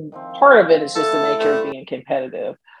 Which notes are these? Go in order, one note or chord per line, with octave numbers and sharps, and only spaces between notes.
D#3 F3 C4
A3 E4 F#4 A4
G2 G3 A3 C4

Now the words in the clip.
part of it is just the nature of being competitive.